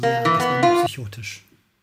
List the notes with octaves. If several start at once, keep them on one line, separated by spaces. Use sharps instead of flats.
A#3
E3
B3
F4